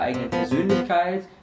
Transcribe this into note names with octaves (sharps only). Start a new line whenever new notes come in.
C3
F3 B3
C3
F3 B3